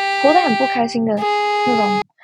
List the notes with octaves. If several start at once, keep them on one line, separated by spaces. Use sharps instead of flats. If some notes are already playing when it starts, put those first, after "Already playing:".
Already playing: G4
G#4